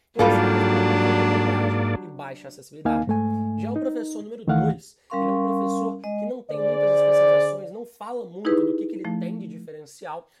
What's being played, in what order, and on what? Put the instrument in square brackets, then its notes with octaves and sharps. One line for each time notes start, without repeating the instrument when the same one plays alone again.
[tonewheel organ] G#2 A#3 D5 [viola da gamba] F#3 D4 [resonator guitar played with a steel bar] G3 F4 A4
[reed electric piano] D2 A#3 D#4 F5 G#5
G#2 A3 G#5
D#4
C#2 D#3 E3 A3 F5 F#5
[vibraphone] G3 C#4 A#4 F5 C6 C#6
G#3 D#5
[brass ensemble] D3 G#4 C5 D5
[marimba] D#4 E4 G4 G#4 B4
F3 A3